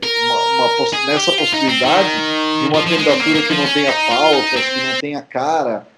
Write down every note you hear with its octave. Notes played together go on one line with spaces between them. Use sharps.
A#4
G#4
G4
F4
D#4
C4
D#3
F3
F3
G#3
C4
A#3
A#3
F3
C#4
D#4
F4
D#4
C4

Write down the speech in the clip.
uma, uma, nessa possibilidade de uma candidatura que não tenha pautas, que não tenha cara.